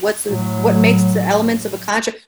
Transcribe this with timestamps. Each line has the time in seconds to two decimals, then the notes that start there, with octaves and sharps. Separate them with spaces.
0.25 A2 F#3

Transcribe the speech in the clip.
What's the, what makes the elements of a contract?